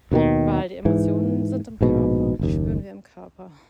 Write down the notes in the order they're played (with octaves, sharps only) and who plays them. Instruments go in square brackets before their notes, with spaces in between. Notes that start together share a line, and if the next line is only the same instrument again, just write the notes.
[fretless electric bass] D#2 B2 D3 D#3
G#2 E3
A#1 G#2 B2
F#1 D#2